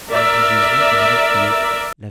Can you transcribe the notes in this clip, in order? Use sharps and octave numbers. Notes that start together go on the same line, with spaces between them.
A#4 D5 E5